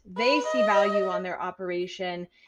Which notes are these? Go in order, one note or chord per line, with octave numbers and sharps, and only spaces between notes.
B4
D#5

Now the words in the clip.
they see value on their operation